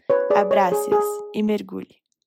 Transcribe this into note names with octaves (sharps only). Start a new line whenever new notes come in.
B4 C#5
G#4 D5
C#5
G#4
G#4